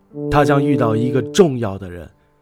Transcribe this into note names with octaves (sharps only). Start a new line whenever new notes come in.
D3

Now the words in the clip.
他将遇到一个重要的人，